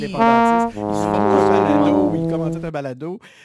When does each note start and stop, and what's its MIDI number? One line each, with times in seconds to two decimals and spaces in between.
0.19 0.65 58
0.75 2.15 44
1.24 1.64 67
1.66 2.10 62
2.10 2.64 52